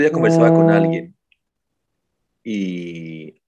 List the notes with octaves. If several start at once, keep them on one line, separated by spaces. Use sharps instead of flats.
E3